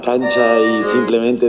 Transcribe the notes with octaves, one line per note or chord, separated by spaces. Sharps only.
F#4 D5 A#5
G#2 G#3